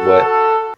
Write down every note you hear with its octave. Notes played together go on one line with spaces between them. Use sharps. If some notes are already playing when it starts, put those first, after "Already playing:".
Already playing: F#4 A4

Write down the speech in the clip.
What